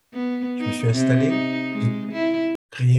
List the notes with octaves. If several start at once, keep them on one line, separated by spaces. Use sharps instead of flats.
B3
D#4
C3
D#4
G#3
E4